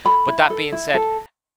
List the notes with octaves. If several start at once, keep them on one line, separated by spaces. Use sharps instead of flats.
A4 B5
E4
A4
E4
A4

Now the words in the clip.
But that being said,